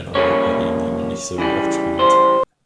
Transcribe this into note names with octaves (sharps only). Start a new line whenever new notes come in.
A#2 G3 A#3 C#4 C#5
C#3 E3 G3
C5